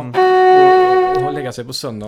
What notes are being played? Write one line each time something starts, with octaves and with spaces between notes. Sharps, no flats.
F#4